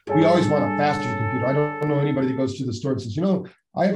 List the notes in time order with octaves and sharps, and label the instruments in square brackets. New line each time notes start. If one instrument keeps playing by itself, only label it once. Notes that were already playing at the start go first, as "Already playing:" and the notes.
[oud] G2 [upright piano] G#4 C#5 G#5 [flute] A4